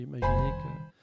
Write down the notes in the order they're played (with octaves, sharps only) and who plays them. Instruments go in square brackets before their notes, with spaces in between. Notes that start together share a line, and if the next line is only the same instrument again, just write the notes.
[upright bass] F1 [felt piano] C5 G#5 B5
[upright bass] D#3 G3